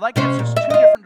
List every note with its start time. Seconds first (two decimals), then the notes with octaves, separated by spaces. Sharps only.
0.16 C3 C#4 C5
0.39 A#2
0.56 E5
0.70 F4 D#5